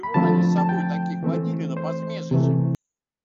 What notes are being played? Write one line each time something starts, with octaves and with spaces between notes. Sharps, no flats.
B5
D3 F3 A3 C4 A5
A5
G5
E3 A3 C4
C5
C3 E3 A3